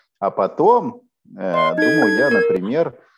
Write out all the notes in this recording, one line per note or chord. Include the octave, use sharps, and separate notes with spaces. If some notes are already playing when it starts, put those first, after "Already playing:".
D#5 C6
D#4 A4 G#6
A#4